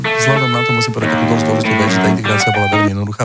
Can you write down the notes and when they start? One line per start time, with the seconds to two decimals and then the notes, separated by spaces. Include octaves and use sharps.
0.05 A3
0.37 A4
1.02 D#2
1.65 A2
1.88 F#2
2.25 G3
2.41 F#5
2.56 G5
2.73 D#4